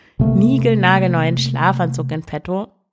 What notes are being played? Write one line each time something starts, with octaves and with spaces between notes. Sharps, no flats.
C3 A3 A#3